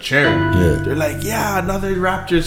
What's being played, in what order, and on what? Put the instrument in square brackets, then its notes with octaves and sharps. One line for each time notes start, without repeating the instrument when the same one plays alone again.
[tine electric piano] G1 F#6 [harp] E4 F4 B5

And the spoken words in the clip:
cheering. Yeah. they're like, "Yeah, another Raptors